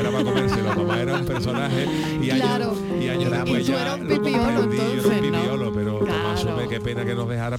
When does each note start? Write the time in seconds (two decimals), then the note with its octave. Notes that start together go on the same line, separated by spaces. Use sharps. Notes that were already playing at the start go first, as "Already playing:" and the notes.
Already playing: G#3
0.28 G3
0.75 F3
1.70 F3
1.87 D#3
2.03 D#3
2.43 G#3
2.66 G3
2.90 F3
3.14 F3
4.10 G#3
4.34 A#3
4.58 G#3
5.05 G#3
6.01 G#3
6.96 G3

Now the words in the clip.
era para comérselo, Tomás era un personaje y Claro. años, y años Y después tú ya eras un lo pipiolo, comprendí, yo era un entonces, ¿no? pipiolo, pero Tomás Claro. Sumer, qué pena que nos dejara,